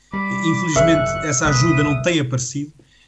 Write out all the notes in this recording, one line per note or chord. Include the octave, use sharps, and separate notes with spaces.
G3 B5 D6
F#1 D#2 E5 C#6 F#6
F#1 C#2 G2 B4 D#6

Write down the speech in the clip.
Infelizmente, essa ajuda não tem aparecido.